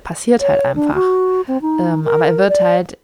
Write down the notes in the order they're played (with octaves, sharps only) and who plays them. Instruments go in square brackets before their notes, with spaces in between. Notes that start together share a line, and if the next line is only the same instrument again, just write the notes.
[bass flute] C#5
D4
F#4
C4
D#4
A#4
D5